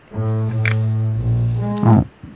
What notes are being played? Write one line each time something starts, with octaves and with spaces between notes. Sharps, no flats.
A2
A2
A#1
G#3